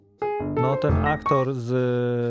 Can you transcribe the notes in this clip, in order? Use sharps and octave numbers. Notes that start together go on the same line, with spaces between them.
G#4
G1
A4
C5
F1
A#6
C#6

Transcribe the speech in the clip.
No ten aktor z